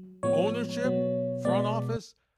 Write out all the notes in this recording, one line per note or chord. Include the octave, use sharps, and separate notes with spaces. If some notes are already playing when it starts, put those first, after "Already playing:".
Already playing: F#3
A2 F3 G#3 B3 C#5
B2 F#3 B3
B2 G#3 B3 D5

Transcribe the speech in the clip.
ownership, front office,